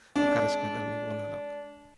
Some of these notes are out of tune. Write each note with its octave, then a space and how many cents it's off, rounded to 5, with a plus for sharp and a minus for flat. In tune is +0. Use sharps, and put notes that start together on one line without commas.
G#3 +20 D4 -20